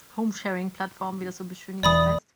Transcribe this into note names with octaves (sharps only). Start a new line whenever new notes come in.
E1 E3 D5 B5 D#6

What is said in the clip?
Homesharing-Plattform, wie das so beschönigend heißt.